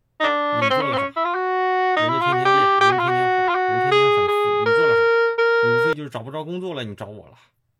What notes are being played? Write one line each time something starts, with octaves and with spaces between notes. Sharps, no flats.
D#4
D4
C#4
C4
C#4
C4
C#4
E4
F4
F#4
D#4
E4
F4
F#4
G4
G4
F#4
F4
F#4
F4
F#4
G#4
G#4
A#4
A#4